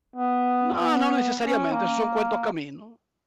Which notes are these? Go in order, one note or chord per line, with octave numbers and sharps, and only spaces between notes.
B3
B3
C#4
A#3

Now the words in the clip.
No, no necesariamente. Esos son cuentos caminos.